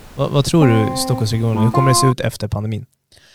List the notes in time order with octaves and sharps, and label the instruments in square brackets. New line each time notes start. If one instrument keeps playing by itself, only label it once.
[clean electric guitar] C4
A2
F4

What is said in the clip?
Vad, vad tror du Stockholmsregionen, hur kommer det se ut efter pandemin?